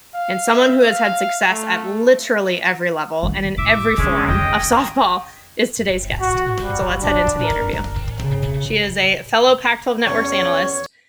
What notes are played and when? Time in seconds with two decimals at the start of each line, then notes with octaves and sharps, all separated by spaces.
0.14 F5
0.51 E5
0.87 F5
1.50 A3
3.23 D#3 G3
3.58 A2 E5 D6
3.98 D3 G#3 C#4 G#4
4.28 F2 D#3 D#5 G5
6.21 F#4
6.62 G3
7.03 D4
7.43 A#4
8.20 C#3
10.06 E2 C#4 C#5